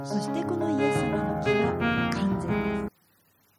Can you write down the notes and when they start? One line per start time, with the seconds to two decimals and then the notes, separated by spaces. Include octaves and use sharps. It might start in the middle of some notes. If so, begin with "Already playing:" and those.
Already playing: C#3
0.10 G#3
0.28 C#4
0.45 G#2
0.61 G#3
0.78 C#3 G#4
0.95 D#2
1.13 G#3
1.29 G#3
1.46 C3 G#4
1.63 F2
1.80 G1 A#3
1.97 F2
2.14 G3
2.31 C2
2.48 C2 G#3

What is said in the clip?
そしてこのイエス様の義は完全です。